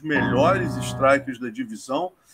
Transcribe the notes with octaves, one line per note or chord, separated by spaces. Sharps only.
C#2 F#2 B2 G3 A#5 G#6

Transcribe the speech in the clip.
melhores strikers da divisão,